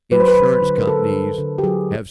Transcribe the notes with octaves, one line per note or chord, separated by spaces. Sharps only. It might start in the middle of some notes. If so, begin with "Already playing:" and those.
F#3 B4
C5
B4
D3
D3
A#4
D3 A4
D3
D3
G4
F#3 G#4